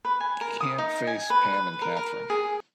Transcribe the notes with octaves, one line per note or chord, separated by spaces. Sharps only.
B4
G#5
A#4
D#6
D#4
G#5
B4
B4
A#4
A#4
G#4